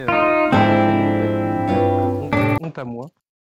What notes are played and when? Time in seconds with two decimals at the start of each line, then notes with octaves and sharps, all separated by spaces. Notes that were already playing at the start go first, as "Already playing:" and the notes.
0.08 D#4 F4
0.52 G#2 F3 C4 D4 E4 A4
1.67 G2 F4 C#5
2.33 A2 C3 D4